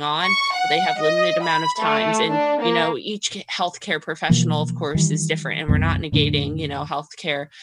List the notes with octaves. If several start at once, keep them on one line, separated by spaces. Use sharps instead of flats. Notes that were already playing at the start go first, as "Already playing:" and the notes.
C#6
F#5
D#5
B5
A3
D4
A#3
B2 E3 F3 A#3
D#3 E3 G3
C2 F#2 D#3 B3
F2 A2 D3 D4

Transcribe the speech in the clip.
on they have limited amount of times. And you know each healthcare professional of course is different and we're not negating you know healthcare